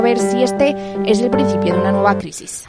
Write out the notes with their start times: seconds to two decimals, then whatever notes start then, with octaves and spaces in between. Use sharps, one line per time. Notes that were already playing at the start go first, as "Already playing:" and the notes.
Already playing: G3 G4
0.19 G3
0.57 G3
0.95 G3
1.32 G2 A4
1.70 G2 C5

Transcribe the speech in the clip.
ver si este es el principio de una nueva crisis.